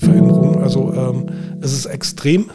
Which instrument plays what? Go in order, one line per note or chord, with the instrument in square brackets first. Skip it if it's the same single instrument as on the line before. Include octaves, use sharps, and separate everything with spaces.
[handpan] D#3 E3 F#3 A3